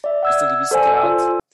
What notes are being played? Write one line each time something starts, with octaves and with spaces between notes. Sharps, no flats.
D5 E5
F#5 E6 G#6
A4 C5 D5 G#5
F4